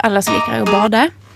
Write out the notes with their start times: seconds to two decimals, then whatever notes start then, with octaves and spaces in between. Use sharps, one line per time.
0.27 D#4 A#5 D6
0.66 G#4 A#5 D6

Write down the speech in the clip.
Eller så liker jeg å bade.